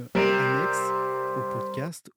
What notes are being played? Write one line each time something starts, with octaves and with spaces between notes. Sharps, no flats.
C3 G3 A#4 D7